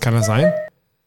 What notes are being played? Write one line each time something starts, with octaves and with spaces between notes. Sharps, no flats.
E5
D#5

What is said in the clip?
Kann das sein?